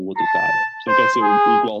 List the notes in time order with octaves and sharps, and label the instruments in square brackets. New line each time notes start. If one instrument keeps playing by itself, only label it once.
[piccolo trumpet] A5
C5
G#4